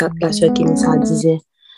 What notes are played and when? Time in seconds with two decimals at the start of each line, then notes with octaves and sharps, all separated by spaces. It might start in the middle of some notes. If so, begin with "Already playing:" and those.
Already playing: E3
0.30 G#3
0.48 B3
0.66 C#4
0.78 A3
0.84 B3
1.02 A3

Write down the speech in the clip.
la sœur Kémissa disait.